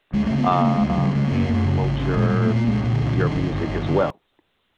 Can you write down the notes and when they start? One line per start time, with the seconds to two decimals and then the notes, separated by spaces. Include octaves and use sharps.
0.13 D2 G#3
0.26 A3
0.30 C#3
0.38 B3
0.47 C#3 A#3
0.64 C#3 A3
0.76 G#3
0.81 D2
0.90 F#3
0.97 C#3
1.03 G3
1.15 C#3 G#3
1.28 A#3
1.31 F#2
1.40 A#3
1.49 F#2 A3
1.65 C#3
1.82 G#1
1.99 C#3
2.17 A#2 G#3
2.29 G3
2.33 A#2
2.42 A3
2.50 A#2
2.55 A#3
2.67 C2 G#3
2.84 A#2
2.93 D3
3.01 C2 D#3
3.13 E3
3.18 D3 D#3
3.35 G1
3.52 G1
3.68 G1
3.86 D3